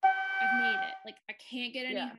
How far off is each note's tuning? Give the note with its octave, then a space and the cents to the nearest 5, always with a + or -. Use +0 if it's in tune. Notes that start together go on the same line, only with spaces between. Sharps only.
G5 -35